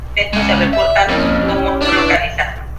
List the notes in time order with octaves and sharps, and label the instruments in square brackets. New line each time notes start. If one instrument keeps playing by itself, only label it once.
[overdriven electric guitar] G#3 C#4
E5
[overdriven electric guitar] F2 [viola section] A#3 C#4 E4
[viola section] C#4 E4 G4
[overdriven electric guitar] D4 [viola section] E4 B4 D5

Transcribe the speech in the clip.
esto se reportan como localizadas.